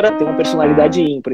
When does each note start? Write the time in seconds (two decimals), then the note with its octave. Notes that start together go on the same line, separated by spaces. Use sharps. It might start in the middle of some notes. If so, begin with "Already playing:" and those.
Already playing: D#5
0.09 D#4
0.27 C4
0.45 C4
0.63 D#2
0.81 C4